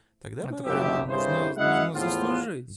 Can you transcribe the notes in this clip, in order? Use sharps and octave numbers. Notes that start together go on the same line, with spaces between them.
F#1 B1 G4 E5
C2 G2 C#3 E4 C5
F#2 G#3 E4 D#5 F5 F#5
E2 A2 F3 B3 C4 F4